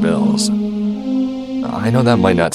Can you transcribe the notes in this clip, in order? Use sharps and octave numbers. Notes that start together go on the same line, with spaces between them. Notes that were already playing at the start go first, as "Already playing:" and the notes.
Already playing: G#3 A#3
G#3
C4
A#3
F4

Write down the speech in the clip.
bills. I know that might not